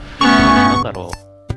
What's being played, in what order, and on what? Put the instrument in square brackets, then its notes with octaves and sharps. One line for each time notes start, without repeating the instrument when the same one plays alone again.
[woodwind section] A3 C#4 [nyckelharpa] B3 [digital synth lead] C#6